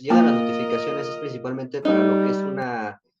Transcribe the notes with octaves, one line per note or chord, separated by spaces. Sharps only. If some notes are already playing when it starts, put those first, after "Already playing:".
F3 A#3 F4 A#4 D#5
G3 D#4